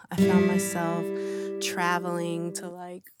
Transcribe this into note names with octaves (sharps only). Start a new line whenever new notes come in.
G3 E4